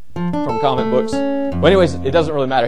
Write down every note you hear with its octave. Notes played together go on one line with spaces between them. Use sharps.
F3
D4
A4
A3
C#4
F2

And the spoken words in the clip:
from comic books. Well, anyways, it doesn't really matter.